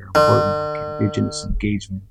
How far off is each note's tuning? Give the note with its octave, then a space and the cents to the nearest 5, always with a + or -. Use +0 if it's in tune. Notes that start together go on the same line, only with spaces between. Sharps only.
D3 +45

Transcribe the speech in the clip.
are important, like indigenous engagement